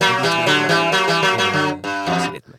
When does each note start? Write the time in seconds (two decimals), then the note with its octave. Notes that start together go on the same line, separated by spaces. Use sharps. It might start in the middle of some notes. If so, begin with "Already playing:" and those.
0.01 F#3 A#3
0.23 E3 G3
0.46 D3 F#3
0.69 E3 G3
0.92 F#3 A#3
1.08 E3 G3
1.23 F#3 A#3
1.38 F#3 A#3
1.53 D3 F#3
1.84 G2
2.06 E2